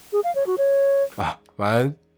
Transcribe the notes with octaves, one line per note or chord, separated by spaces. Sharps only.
G#4
F5
C#5
F#4
C#5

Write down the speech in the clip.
啊，反正